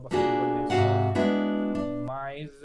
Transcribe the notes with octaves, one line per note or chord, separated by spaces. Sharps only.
A3 A#3 D4 F4 F#4 G#4
G#2 C3 C4 F#4 F5 F#5
G#3 B3 D4 E4 F#4
D4